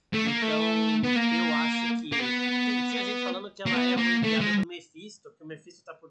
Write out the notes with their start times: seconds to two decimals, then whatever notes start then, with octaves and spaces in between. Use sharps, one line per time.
0.13 A3
0.27 A#3
0.42 A3
1.04 B3
1.16 A#3
2.12 A#3
2.19 B3
3.66 A#3
3.72 B3
3.97 A#3
4.23 A3
4.40 G#3